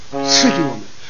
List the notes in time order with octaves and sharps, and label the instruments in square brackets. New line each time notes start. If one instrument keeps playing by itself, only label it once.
[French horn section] C#3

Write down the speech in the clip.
赐给我们。